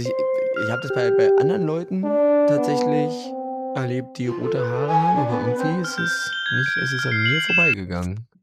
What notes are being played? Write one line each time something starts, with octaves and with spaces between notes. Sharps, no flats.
C5
F6
G4
D4
B3
C4
F4
A4
B4
A4
G#5
G#5
D4
B3
B4
C4
F6
G6
G7
G#6
D7
F6
C7
F#7
E7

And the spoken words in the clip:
ich, ich habe das bei, bei anderen Leuten tatsächlich erlebt, die rote Haare haben, aber irgendwie ist es nicht, ist es an mir vorbeigegangen.